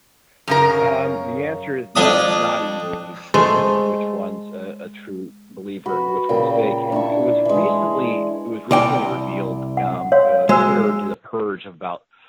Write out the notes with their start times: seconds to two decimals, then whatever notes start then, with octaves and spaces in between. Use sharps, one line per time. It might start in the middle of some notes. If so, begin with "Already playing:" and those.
0.48 F#2 C#3 A#4
1.96 F2 D4 D#6
3.34 G#3 A3 C5
5.86 F#4 B4
6.29 A#2 C#3 G5 B5
6.92 D4 E4 E5 C#6
7.45 E3 G#3
8.71 C2 D5 G5
9.77 F#5
10.12 C#5 F5 C6
10.49 G#3 F#4 C5 E6